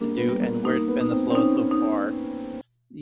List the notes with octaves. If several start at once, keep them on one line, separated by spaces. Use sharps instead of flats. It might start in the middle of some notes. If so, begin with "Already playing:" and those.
Already playing: G3 G#3 A#3 D4
B3
G3
A#3
A#3 D#4
B3
D#4
C4
C4
C#4 D#4
D#4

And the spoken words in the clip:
to do and where it's been the slowest so far. The